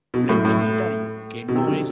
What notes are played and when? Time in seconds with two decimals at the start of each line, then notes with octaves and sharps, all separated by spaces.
0.14 B2
0.29 A2
0.45 A2
1.48 B2
1.55 C3
1.67 D3